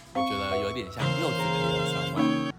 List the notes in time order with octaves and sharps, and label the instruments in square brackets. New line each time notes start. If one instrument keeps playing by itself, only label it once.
[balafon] C4 C5 F5 [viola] C#6
[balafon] B4 E5 F#5
[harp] C#3 E3 A#3 [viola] C5 F5
[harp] G#4 A#4 A#5
[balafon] A#3 C#4 D#4 [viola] C#5 G5 [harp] D#6 E6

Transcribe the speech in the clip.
我觉得有点像柚子皮的酸味，